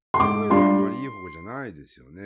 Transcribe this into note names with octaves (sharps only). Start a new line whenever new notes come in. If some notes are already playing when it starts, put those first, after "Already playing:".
C6
G#2 D6
G3 D4 F4 C6